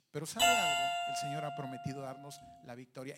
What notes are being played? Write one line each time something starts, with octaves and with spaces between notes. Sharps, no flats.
F5 A5 B5